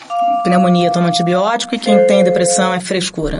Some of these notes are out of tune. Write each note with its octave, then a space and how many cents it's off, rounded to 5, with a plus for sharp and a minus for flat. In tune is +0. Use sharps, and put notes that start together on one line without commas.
F5 +0 D6 +0
A4 -30 C5 +0 F5 +10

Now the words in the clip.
pneumonia toma antibiótico e quem tem depressão é frescura?